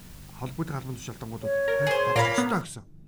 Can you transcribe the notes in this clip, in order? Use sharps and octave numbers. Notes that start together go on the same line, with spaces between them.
C#5
A#4
G#4 C5
A#2 A#3 F5 B5 A#6 C7
B3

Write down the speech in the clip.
холбоотой халбан тушаалтангуудад хариуцлага тооцох ёстой гэсэн